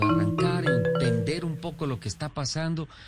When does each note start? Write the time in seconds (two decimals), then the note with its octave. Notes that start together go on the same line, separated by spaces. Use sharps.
0.02 D#4
0.09 E3 E4
0.38 C3 F#4
0.66 E3 B4
0.85 B4
0.95 E3
1.04 A#4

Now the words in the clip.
Arrancar, entender un poco lo que está pasando,